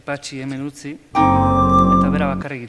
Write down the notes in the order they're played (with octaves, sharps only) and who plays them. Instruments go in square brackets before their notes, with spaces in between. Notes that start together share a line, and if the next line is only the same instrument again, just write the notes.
[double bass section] F#1 [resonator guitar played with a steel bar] D3 D#4 G5 [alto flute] C4 [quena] D6